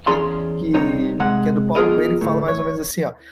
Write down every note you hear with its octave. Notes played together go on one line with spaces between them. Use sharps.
E2 C#4 G#4 D5 A#5 C6
C2 C3 D#4 C#5 A#5
C3 G#3 F#5
B3 F4 G#4 A#4 D#5
D2 A2
C#5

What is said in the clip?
que, que, que é do Paulo Coelho, que fala mais ou menos assim, ó,